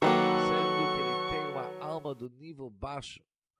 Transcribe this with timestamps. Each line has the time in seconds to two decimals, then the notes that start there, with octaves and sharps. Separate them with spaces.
0.02 D#3 F#3 G#3 A#3 A4 B4 F#5 C#6